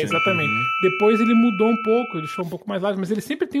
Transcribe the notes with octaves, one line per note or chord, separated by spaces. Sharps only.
E6 C#7 D7 E7 F#7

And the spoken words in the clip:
É, exatamente. Uhum. Depois ele mudou um pouco, ele deixou um pouco mais largo, mas ele sempre tem